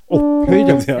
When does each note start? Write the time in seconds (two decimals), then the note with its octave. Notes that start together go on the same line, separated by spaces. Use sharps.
0.12 D4
0.47 C#4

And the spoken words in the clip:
opphøyd. ja.